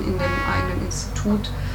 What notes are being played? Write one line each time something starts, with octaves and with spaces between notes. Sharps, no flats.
C#4